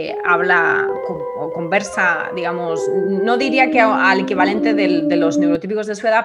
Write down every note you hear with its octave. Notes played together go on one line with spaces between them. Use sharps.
G#4
G4
B4
C5
B4
B4
C5
F5
D#5
D5
C5
B4
G#4
G4
D#4
C4
D4
F4
D4
D4
D4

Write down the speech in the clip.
habla o conversa, digamos, no diría que al equivalente de los neurotípicos de su edad,